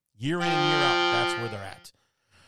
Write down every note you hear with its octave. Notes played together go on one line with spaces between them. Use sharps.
F3 G5